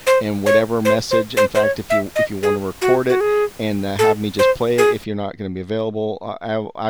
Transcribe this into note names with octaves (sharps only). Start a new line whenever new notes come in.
C5
C#5
C5
C5
C5
C5
C#5
E5
D#5
G#4
F#4
F#4
G#4
A4
C5
G#4